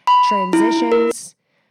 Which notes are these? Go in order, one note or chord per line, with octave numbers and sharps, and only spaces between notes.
B5
E4
A#4